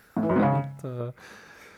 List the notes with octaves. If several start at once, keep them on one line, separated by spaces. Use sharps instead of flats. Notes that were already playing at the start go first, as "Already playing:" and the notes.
A2
E3
F#2
G#2
C#3